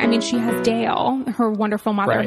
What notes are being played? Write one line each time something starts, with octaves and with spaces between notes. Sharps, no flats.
G#3 C#4 E4
B2
F#3 B3
B2